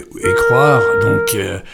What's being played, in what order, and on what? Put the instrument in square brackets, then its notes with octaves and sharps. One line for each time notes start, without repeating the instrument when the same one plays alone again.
[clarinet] A#4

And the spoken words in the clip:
et, croire. Donc